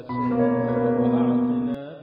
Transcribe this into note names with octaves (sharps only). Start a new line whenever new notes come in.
B2 B5
A#3
C#5
B2
B4
A#3
B2 B4